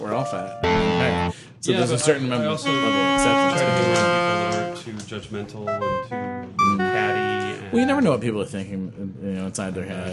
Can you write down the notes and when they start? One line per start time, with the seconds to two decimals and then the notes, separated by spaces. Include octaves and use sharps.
0.12 D5 F5
0.64 F2 A3
2.63 C#4
3.50 F3
5.67 E5
5.81 C5
6.11 B3
6.59 D6
6.79 F#4
7.77 G5